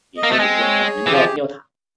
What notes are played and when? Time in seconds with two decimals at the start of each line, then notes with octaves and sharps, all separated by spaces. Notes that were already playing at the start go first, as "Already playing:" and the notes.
0.17 D#5
0.23 A#3
0.32 A3
0.38 G#3 C4
0.61 C#5
0.84 G#4
1.06 E3 G4
1.15 F3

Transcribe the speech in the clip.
比如说，有时候它可能尿尿塔，